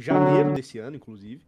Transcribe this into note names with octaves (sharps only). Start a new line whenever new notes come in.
D3 F#3